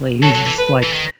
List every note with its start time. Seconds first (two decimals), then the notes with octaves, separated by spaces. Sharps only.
0.23 F#3 A4
0.35 F#3
0.46 E3
0.58 B4
0.83 E3
0.93 D#3